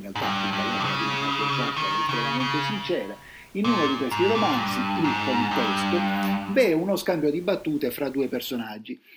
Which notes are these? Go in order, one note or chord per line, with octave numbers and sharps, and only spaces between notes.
G#2
G2
G2
C3
C#3
D#3
C#3
C#3
A#2
G#2
A#2
G#2
G2
G#2
G2